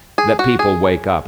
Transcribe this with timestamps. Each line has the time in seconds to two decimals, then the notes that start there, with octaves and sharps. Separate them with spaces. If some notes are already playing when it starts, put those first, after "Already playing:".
0.18 G#4
0.39 F#4
0.59 G#4